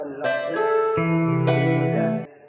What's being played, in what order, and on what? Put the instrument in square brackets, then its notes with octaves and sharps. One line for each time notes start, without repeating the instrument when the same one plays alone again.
[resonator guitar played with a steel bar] C5 D5 E5
[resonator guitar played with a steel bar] G#4 [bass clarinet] A4
[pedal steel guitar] E3
[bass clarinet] C3
[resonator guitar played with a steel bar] B4 E5 F#5
[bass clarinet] A3